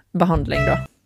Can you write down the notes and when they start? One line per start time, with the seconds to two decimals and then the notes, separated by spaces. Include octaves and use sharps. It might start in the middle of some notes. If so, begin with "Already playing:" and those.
0.34 D#2 A2
0.54 C2 E5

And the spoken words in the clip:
behandling, da.